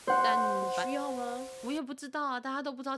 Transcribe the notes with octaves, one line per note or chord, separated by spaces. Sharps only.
C5 F#5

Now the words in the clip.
但你需要吗？我也不知道啊，大家都不知道。